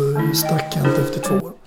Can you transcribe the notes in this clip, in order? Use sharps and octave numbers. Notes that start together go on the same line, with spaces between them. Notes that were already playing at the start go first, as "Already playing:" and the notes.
D#3 A3 D#4 E4
D#5 G5
D4 E4 G#4 A#4 C5
G3 D5 G#5